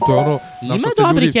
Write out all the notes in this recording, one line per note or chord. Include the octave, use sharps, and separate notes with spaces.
A#5
D5
F#5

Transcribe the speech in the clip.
To je ono na Ima što se dobrih ljudi...